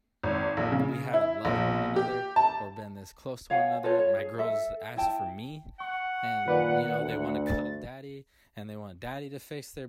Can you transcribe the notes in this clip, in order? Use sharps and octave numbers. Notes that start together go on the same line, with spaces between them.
G#1
A#1
C#3
E4
A#1
G4
A5
C#5 F5 F#5 G#5
F4 A4 B4 C#5
C#5
G#4
A4 E5
E4 G5 A5
F#5 C#6
A#2 D#3 B4 D5
D2
A6